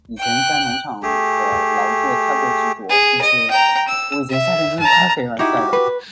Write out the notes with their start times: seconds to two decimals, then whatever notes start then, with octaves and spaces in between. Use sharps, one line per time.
0.18 G5 F#6
1.03 A3 G4 G#4
2.90 G#4
3.22 D#5
3.51 G5 A#5
3.88 E6
4.30 E5
4.80 A5 A#5
5.39 D#4 E4 F#4 G4
5.73 B4